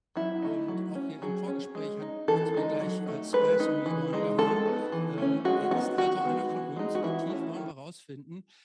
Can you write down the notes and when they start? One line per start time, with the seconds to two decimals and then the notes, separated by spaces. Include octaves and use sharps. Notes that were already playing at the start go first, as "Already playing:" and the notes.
0.16 F#3 E4
0.42 A3 D#4
0.68 F#3
0.95 C#4
1.22 F#3 G#4
1.48 C#4
1.75 G#3
2.02 D#4
2.28 E3 A4
2.54 G#3 D#4
2.80 F#3
3.06 A3 D#4
3.33 G#3 B4
3.60 D#4
3.86 E3
4.13 G#3 D#4
4.38 G#3 A4
4.66 B3 D#4
4.92 E3
5.18 A3 C#4
5.45 G#3 F#4
5.71 B3 D#4 F#4
5.98 D#3 F#4
6.25 G#3 B3 D#4
6.50 E3
6.76 G#3 D#4
6.95 F#4
7.03 E3 E4
7.30 A3 C#4
7.56 D#3